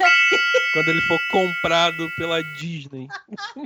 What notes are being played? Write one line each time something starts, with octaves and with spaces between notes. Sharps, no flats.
F6 B6 C#7 E7 F#7